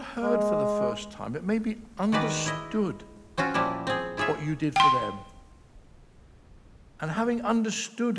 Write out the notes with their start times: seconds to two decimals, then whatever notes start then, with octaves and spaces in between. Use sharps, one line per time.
0.21 G#3
2.12 D#3 G#3 F#4 B4 D5
2.46 E4 D#5
3.38 C4 C#4 F4 F#4
3.54 A#2 F3 G3 A#3 E4
3.87 C4 G#4
4.17 E4 F4 G#4 C#5 E5
4.76 G5 C6